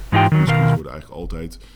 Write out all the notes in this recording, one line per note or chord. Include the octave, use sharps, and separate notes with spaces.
G#2 E3 D#4 F4 G4 G5
D#3 F#3
B2 D#3 A#4 F5